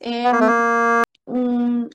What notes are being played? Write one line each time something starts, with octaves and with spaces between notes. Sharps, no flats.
B3
A#3
A3
A#3